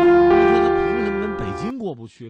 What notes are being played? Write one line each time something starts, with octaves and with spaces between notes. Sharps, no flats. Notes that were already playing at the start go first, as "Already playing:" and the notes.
Already playing: D2 F3 F4
G4